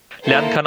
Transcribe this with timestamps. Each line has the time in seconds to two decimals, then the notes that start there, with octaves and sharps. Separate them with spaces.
0.23 A#3 E4 A4 C5